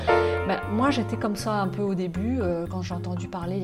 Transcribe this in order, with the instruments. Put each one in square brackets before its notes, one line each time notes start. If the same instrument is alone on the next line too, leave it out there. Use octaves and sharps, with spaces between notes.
[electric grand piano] F4 A4 A#4 D5 D#5 F5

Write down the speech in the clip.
Ben, moi, j'étais comme ça un peu au début, euh, quand j'ai entendu parler il